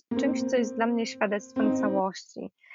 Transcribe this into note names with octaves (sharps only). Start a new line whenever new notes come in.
A#3
C4
C4
D#4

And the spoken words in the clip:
czymś, co jest dla mnie świadectwem całości.